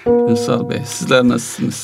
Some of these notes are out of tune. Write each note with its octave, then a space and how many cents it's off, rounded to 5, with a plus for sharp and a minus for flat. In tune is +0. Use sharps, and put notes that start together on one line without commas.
A#3 +45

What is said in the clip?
Ünsal Bey. Sizler nasılsınız?